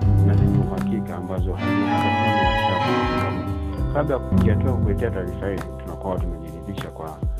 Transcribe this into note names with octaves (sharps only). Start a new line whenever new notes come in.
G2 E3
C3 F3
G3
A#2 A#3 D4
A2 G#5 B5
B2 D#3 C4
F#2 A#2